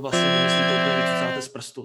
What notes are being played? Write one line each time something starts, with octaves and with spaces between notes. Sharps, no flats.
F3 C4 D5 E5 G#6